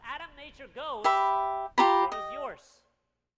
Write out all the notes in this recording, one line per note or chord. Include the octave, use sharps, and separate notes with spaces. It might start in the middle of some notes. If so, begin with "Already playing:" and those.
G4 E5 B5
F4 G4 A#5 B5
D#5